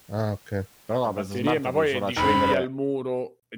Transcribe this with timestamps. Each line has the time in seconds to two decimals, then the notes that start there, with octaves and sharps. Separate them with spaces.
2.16 F1 C4 B5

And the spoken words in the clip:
Ah ok. Però la presa batterie, smart ma puoi poi solo di quelli accendere, al muro e